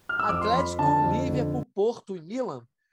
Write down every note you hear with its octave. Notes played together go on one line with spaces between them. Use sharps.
F6
E6
F2 D6
C6
F2 B5
D3 A5
F2
D3